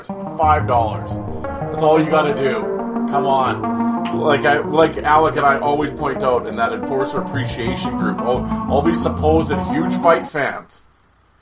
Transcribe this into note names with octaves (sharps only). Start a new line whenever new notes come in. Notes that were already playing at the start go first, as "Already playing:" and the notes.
G3
D#3
F2
G#2
G#2
F3
G#2
D#2
C#4
D#3
D#3
F3
F3
A3
A3
G3
A#3
A#3
G3
F#3
A2
A#3
A#3
F3
A#2
A#2
A#2
F#3
C#2
C#2
B2
C2
A#3
B2
C2
D#3
G#3
F#2
F#2
B3
D4
D4
F#3
A#2
C2
F#3
B3
F#3
A3
A1
A3
F2
A#3
F2
F2
C#2
F#3
B3
F#3
C#4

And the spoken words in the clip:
$5. That's all you got to do. Come on. Like I, like Alec and I always point out in that enforcer appreciation group, all, all these supposed huge fight fans.